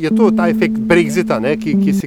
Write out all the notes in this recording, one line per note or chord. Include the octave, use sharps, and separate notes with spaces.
A3
G3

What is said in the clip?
je to ta efekt Brexita, ne? Ki, ki si